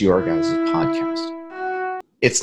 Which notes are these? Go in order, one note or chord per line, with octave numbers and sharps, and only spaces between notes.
E4
F#4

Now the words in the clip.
your guys' podcast. It's